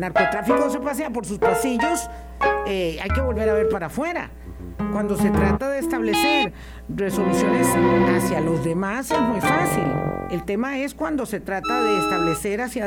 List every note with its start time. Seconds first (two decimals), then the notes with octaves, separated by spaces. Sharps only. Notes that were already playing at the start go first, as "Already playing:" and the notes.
0.16 E5 F5 G#5
0.49 C#4 B4 D5 D#5
1.42 A4 A#4 F5
1.79 F5 A#5
2.41 G#4 C#5 G#5 C#6
3.10 D#2
3.35 A4
4.79 G#3
5.19 G#3
5.34 D#2
5.81 E4
6.14 G#4
7.08 B2 F#3 G3 C4 F4 B4
9.10 E2 E4 A#4
9.43 F#1 D3 D#3 C5 G5 D6 B6
11.64 D#4 G#4 E6